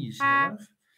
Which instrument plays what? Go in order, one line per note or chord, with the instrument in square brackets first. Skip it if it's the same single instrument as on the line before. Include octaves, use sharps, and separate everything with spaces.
[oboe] C#4